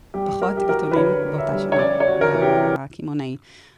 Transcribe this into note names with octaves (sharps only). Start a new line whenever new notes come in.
G3 G4
G3 A#4
G4
F#4 A#4
B4
D3 C#5
D3
E5
G3
C#5
C#4 D5
C#5
F#4
A#4
E3
G4